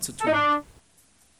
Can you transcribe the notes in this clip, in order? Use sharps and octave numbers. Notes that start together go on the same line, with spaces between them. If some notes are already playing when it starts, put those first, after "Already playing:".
A4
D#4
D4